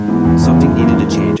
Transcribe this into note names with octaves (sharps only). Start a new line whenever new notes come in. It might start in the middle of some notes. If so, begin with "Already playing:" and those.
Already playing: G#2
E3 B3
E2
C#3 E3 B3
F#2
E3 A#3 E4
G#2
E3 G#3